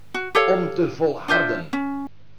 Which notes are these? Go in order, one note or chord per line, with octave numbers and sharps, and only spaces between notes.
F#4
G4 A4 C#5 F5
D4 F4 C5 E5
C#4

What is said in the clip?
om te volharden.